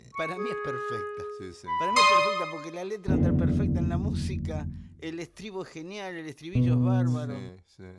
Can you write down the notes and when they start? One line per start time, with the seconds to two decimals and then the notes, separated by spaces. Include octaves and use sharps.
0.15 C#6
0.36 G#4
1.67 B5
1.96 D5 C6 D#6
3.08 F#1 E2 D3
6.55 B2